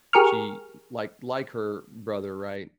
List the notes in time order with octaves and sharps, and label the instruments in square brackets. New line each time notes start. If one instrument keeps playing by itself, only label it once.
[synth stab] G4 G#4 A#4 C#6 F6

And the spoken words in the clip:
She like like her brother, right?